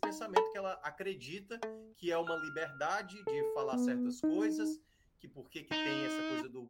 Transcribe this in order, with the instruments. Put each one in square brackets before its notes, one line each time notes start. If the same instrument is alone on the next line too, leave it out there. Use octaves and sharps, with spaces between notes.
[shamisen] D#4
A4 A5 B5
A3
[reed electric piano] F6
A4
B3
D#4
[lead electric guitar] D#4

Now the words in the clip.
pensamento que ela acredita que é uma liberdade de falar certas coisas, que por que, que tem essa coisa do